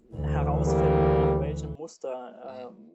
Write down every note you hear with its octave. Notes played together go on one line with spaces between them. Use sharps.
D2 E3
G3 A#3 G4